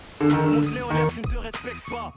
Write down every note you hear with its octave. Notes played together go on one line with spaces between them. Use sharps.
D3
D#3
D3
D#3